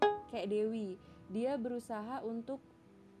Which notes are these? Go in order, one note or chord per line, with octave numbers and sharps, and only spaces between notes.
G#4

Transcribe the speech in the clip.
kayak Dewi dia berusaha untuk